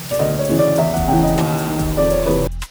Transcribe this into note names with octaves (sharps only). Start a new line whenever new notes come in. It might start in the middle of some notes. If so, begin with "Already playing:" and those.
D5
D2 D#5
C#5
C#3 E3
D5
E2 E5
F#5
C#3 E3 G5
D#5
D#2
D#3
F2 D5
C#5
C3 E3 B4